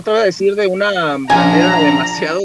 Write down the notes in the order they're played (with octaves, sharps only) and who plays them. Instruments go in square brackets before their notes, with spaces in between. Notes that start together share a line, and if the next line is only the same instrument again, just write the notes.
[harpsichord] A#1 [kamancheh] D4 A#5 [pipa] G#5